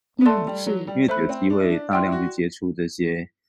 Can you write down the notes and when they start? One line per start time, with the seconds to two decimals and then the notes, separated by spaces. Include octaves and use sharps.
0.21 B3
0.26 A3 A4 D5 A5 C6
0.47 G3
0.66 F#3
0.87 G3
1.08 A3 C5 E5 B5 F#6
1.29 C4
1.50 D4
1.60 E4
1.70 D4
1.91 E4 D5 G5 C6
2.05 E4
2.12 F#4